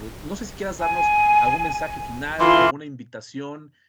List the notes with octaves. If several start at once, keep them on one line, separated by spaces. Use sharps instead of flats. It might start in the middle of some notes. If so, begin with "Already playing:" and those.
G#5
D3 E3 F4 C6